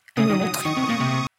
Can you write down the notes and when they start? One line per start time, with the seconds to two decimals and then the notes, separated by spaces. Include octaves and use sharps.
0.17 C#3 D#6
0.30 D#3
0.42 F#3
0.65 D#3 C#6
0.77 C3
0.89 A#2
1.00 C3